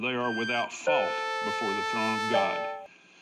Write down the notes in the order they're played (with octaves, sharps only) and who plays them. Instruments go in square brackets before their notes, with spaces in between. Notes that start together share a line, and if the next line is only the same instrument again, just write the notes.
[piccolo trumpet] G6
[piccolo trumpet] A4 [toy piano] C5
[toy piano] D5 G5